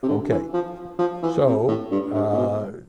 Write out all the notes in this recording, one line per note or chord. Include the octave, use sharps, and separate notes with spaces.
C3
D3
E3
F3
F3
E3
C3
A2
G2
G2
A2
B2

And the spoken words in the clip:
Okay. So uh,